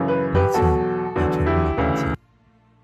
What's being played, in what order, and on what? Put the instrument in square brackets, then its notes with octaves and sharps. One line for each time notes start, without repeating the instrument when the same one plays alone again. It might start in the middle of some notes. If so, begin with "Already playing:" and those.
Already playing: [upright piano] F#2 C#3 E3
B4
G4 B4
E2 B2 F#3 F#4 A4
E2 D3 F#3
E4 G4
D2 C#3 E3